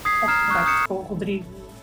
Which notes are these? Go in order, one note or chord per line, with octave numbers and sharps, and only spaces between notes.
D#6 G#6 B6 C7
A#5 F6 G#6 C7 E7
C#6 F#6
D#6 G6 C#7 E7